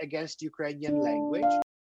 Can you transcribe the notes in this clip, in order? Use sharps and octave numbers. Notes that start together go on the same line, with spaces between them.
D4
F5